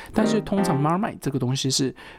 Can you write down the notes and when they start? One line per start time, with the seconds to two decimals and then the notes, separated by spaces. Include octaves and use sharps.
0.19 D#3 G3 C4 D#4
0.57 F3 C4 D#4 G4